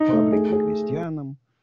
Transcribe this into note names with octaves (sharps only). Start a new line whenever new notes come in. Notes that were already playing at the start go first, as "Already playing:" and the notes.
Already playing: D#4
A3
G#4
G#4